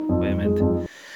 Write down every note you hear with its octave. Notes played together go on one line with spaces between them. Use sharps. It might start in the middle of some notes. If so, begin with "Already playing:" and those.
Already playing: D#4
F2
F2
G#3
F2